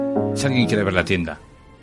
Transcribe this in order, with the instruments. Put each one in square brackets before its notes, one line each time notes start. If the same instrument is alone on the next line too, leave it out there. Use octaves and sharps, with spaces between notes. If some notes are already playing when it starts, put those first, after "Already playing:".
Already playing: [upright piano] A#2 C#4
G#2
E3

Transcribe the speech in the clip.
si alguien quiere ver la tienda,